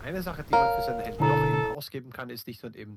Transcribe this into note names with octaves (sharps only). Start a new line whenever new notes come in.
A#4 C#5 F5
B2 D3 E4 A4 C#5 A#5